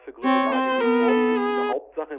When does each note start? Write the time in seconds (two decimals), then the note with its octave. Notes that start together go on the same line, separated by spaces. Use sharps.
0.24 C4 C#5
0.52 C4 C5
0.81 B3 A#4
1.09 A4
1.37 G#4